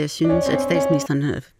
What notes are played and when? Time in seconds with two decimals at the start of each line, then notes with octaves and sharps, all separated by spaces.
0.24 D4
0.29 C#4
0.46 C4
0.53 C#4
0.75 C#4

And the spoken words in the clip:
Jeg synes, at statsministeren